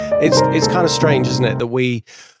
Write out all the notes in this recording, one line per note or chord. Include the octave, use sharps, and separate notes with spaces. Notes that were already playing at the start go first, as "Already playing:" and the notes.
Already playing: D2 D#5
D5
C3 D#3 G3
C5
A#4
D2 A4
C3 D#3 G3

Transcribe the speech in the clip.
It's it's kind of strange, isn't it, that we